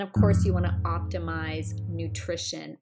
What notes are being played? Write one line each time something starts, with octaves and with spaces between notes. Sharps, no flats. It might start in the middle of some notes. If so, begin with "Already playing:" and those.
F2 G#2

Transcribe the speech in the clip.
of course, you want to optimize nutrition,